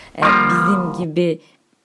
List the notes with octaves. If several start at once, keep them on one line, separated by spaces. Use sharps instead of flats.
D3 F3 G3 A#3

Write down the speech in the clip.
e, bizim gibi